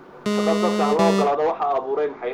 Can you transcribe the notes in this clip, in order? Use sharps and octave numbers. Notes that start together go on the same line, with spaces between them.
G#3
G3